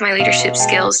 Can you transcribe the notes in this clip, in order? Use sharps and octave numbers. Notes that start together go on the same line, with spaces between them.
B2 D#5 F5
B3
G#3 G5 A5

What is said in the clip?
my leadership skills